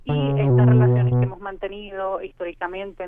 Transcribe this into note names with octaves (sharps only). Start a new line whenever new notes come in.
D3
C#3
B2
B2